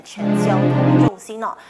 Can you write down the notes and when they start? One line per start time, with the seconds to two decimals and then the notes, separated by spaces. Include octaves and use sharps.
0.15 C3 F3 G#3 D4
0.68 D#4